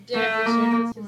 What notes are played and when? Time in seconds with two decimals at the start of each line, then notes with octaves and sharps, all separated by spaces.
0.15 A3
0.46 A#3